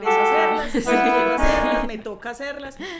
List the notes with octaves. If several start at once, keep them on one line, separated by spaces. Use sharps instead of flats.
G#3 F#4 G4 A4
B3 E4
A2 G#3 A#3 C#4 D#4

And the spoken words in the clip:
pereza hacerlas, no quiero hacerlas, me toca hacerlas